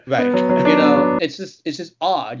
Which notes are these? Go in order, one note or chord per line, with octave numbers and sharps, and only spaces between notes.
B3
F#3
F#3
D4
B3
F#3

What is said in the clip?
Right. You know, it's just it's just odd.